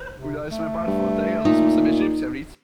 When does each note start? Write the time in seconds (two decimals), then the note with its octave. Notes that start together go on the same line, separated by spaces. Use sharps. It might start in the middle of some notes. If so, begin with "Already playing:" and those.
0.17 C3
0.51 A3
0.87 G2
1.45 A#2 D#4